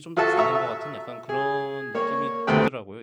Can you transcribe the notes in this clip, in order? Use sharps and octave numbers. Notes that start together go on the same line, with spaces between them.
F4 F#4 A4 E5 A5
E5 A#5 C#6
E5
G#4
A#3 C#5
D2 C3 A3 B3 C4 G5